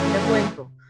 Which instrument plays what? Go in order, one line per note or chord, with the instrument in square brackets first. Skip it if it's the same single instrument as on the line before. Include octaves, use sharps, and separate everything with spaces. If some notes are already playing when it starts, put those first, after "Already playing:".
Already playing: [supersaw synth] F#2 C#3 E3 A3 C#4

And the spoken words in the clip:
Te cuento.